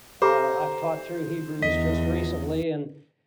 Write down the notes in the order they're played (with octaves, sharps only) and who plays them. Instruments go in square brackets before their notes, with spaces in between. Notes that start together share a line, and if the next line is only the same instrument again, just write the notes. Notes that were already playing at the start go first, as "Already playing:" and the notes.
[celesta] G4 A4 D6 [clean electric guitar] A#4 [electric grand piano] C5
[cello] E2 [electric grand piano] D#5 [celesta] B6